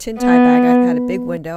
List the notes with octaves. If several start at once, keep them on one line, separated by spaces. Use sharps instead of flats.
B3